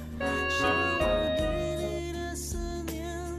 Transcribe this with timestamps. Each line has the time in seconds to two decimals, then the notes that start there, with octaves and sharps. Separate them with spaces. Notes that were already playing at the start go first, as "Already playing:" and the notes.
0.20 C#3 F#3 B3 C#5
0.59 C#3 F#3 B3
0.98 G#2 F3 B3 D#5
1.38 G#2 F3 B3
1.78 F3 G#3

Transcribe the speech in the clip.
像我对你的思念